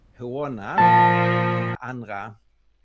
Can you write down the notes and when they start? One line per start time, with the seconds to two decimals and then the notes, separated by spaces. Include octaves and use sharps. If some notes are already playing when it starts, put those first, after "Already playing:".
0.78 A#2 F3 A5